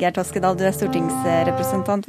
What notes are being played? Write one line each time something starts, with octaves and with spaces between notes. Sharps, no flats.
E2 D3
C4
G2 B2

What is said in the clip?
Geir Toskedal, du er stortingsrepresentant.